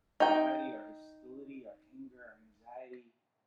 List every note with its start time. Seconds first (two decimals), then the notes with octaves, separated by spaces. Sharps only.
0.20 D#4 G5